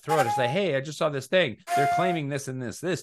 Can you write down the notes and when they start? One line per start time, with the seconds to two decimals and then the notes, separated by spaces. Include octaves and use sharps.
0.10 G#5
0.17 G5
0.25 G#5
1.69 F5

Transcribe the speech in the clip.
Throw it and say, Hey, I just saw this thing. They're claiming this and this, this.